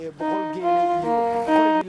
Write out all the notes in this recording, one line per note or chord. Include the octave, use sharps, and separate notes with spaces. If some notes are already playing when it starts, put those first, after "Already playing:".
D#4
F4
A#3
D#4